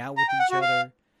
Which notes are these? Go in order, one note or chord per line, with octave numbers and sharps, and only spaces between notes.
A#5
G5
F#5
F#4
F5